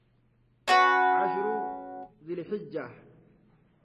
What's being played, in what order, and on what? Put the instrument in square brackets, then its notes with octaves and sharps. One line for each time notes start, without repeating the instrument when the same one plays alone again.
[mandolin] C#4 F#4 B4